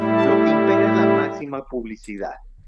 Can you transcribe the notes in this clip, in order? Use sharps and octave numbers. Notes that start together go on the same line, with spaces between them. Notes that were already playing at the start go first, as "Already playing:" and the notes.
Already playing: A2 G3 E4
A5